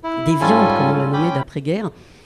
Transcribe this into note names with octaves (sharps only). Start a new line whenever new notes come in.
E4
G#2 G3 C#4 F4 A4 G#5
C#4 G5 B5 D6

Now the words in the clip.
déviante, comme on l'a nommée d'après-guerre,